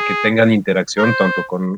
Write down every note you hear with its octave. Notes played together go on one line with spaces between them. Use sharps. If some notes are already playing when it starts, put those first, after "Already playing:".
Already playing: G#4
A#4
C5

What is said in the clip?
que tengan interacción tanto con,